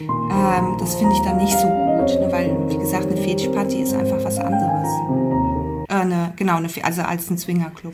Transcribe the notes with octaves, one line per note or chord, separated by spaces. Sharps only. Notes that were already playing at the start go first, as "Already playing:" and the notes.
Already playing: D#3
A#2 C6
A#1
A#2 A#5
F3
D#2 A#5
G3 F5
G3 F5
C#4
D#5
F2 C#5
F2
D#3
D#3
G3
G3
C4 A#4
C4
G#2 C5
G#2
C#4 F5
G5
D#3
G#5
F3 A#5
C3
D#2 A#5
D#3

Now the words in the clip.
ähm, das finde ich dann nicht so gut. Ne? Weil, wie gesagt, eine Fetischparty ist einfach was anderes. Äh, eine, genau, eine, also als ein Swingerclub.